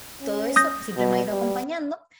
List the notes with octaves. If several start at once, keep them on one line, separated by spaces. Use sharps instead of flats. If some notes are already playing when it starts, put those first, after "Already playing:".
C#4
D#6 G6 A#6
B2
G3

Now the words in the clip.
todo eso siempre me ha ido acompañando